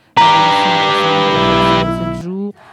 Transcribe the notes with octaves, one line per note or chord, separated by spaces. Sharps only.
G4 B4 A#5
B1 E4